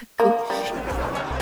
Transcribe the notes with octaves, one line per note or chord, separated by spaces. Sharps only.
A#3
G3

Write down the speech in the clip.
故事，